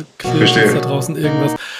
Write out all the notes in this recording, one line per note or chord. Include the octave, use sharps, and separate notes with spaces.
B2 F#3 A#3 D4 F#4
B2 A#3 D#4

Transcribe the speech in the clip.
klärt da draußen irgendwas.